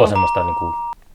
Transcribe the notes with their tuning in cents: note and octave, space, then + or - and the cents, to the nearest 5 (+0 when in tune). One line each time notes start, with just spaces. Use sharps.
A#5 +20 D6 +0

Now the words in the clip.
tuo semmoista, niin kuin,